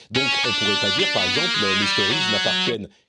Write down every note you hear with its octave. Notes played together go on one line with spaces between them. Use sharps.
C#4
D4
D4
B3
A#3
G#3
G3
F#3